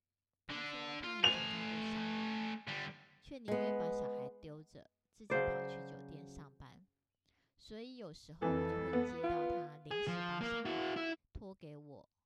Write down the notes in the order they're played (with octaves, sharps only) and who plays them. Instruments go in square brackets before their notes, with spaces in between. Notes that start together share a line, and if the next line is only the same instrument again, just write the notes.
[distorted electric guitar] D3
F4
[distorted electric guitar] A3 G#5 [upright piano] F7
[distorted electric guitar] D3 G3
[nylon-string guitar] G#3 B3
[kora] C#3 F#3 C5 D5
[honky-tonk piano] F2 E3 [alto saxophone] A4
[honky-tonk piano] B3
[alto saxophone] F4
[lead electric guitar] G#4
F3
A#3
E4 F#4
E4